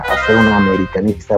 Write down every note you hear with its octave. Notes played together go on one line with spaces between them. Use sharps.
B4
D#5
F5
C5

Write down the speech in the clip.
a ser un americanista